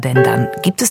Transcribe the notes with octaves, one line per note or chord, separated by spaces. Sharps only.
G4 A4 C#5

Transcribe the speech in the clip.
denn dann? Gibt es